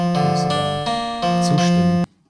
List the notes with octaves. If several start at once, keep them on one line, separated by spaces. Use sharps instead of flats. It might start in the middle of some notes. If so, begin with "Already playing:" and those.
Already playing: F3
D3
D4
A#3
F3
F3